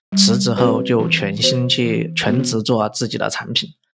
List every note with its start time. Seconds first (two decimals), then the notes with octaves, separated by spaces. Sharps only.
0.12 G3
0.57 C4 F#4 B4 D#5
0.99 E3
1.42 B3 F#4 C5
1.85 E3
2.28 B3 F#4 C5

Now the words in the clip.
辞职后就全心去全职做自己的产品。